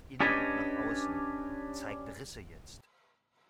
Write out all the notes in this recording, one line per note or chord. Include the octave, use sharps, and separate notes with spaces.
C#4 D4 G4 B4 C#5 D#5